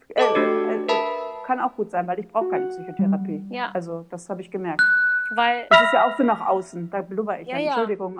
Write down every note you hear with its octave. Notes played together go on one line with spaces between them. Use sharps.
A4 D#5 A5 D6
A3 D4 F#4 G4
A#4 B4 E5 A5 B5
F#4
F#5
G3
F#6
E5 B5 F6 A#6